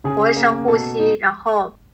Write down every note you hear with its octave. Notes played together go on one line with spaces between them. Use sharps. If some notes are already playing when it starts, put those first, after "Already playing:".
C#3 G#4
A#3
B2 A4
D#4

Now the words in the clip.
我会深呼吸，然后